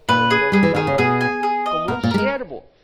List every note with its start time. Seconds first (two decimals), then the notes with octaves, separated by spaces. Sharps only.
0.08 A#2 B4
0.30 G#4
0.52 G3 G#4
0.63 E3
0.75 D#3 G#4
0.87 C#3
0.98 B2 G#4
1.21 G#5
1.43 G#4
1.66 D#5
1.88 B2 A#4
2.03 A#2
2.11 G3 A#4
2.18 G#3